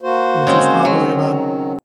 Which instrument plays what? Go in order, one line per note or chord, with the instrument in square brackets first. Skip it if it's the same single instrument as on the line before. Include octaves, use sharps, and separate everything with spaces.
[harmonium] A#3 F#4 C5
[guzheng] C#3 G#3 C4
[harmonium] D#3 G#3 [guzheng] F#3
[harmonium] D#3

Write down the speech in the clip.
which was probably about